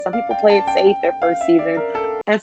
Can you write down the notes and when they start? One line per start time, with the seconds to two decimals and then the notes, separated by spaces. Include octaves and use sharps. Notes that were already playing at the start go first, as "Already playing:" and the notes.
Already playing: D5
0.13 F5
0.31 G5
0.50 A5
0.67 G5
0.86 G5
1.04 G5
1.22 F5
1.41 E5
1.59 D5
1.77 A#4
1.95 A4